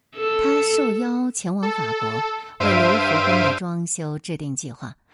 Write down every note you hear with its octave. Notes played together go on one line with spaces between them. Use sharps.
A4
A4
G2 C5 E5 F5 D7 D#7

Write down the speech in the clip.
他受邀前往法国，为卢浮宫的装修制定计划。